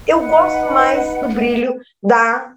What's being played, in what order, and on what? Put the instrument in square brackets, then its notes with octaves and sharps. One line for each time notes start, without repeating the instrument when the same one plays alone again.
[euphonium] D#4 [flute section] B4 F#5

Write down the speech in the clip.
Eu gosto mais do brilho da,